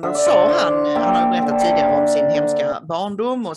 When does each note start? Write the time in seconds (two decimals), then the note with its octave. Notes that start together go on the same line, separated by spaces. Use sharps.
0.03 D3 E5
0.15 D5
0.26 C5 E5
0.48 D3 D5 F5
0.95 A#3 E5 G5
1.42 D3 G5
1.51 A5
1.61 E5 G5
1.89 D3
2.35 D3